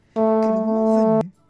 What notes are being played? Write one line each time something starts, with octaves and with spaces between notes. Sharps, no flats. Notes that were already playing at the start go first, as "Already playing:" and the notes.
A3
A3